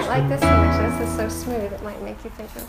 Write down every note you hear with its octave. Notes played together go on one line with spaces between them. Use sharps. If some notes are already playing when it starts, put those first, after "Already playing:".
Already playing: C#4
C#3
E2 E3 C#4 E4